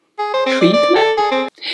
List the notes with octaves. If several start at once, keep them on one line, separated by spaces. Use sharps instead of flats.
G#4
C5
C4
D5
D5
A4
G#4
C4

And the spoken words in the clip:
treatment